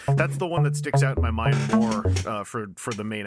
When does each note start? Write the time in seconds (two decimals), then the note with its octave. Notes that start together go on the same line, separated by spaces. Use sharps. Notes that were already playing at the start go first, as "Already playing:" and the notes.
0.08 C#3
0.57 D3
0.94 C#3
1.17 E2
1.46 C#3
1.73 A3
2.05 F#2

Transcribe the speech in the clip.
That's the one that sticks out in my mind more uh, for for the main